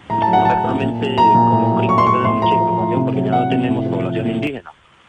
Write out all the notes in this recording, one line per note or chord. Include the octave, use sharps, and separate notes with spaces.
A2 A#5
A5
F#3
F#5
F#3 A5
A2
A#2
F#3
F#3 A#5
A#2
A2
F#3
F#3 C#6
C6
A2 C#6
A2 C6
F3 A#5
F3
A2
C3
F#3
F#3 F#5
C3
A2
F3
F3
A2